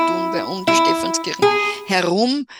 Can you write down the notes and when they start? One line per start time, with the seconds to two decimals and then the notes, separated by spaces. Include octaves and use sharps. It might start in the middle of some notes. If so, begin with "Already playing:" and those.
Already playing: E4
0.68 E4
1.42 G#4